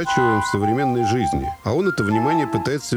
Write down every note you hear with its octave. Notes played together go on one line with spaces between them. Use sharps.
G5 B5 C6 F#6
G5
F6
E4 G#5 A5